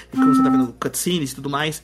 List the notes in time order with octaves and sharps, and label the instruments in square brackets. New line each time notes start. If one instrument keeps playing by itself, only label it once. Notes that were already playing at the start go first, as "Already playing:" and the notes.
[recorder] C4